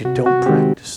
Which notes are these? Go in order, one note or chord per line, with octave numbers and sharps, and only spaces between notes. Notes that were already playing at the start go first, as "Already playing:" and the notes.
C3 F#4
F#4
D#3 G#3 C4 G4